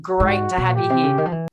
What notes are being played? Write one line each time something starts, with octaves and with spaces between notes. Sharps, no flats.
G#2 F#4
B2
A#2
A2 G4
C3
C#3
D#3
F3
E3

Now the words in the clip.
Great to have you here.